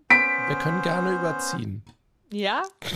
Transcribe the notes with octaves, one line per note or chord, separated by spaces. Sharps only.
B3 C#4 C5 B6 D7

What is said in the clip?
Wir können gerne überziehen. Ja,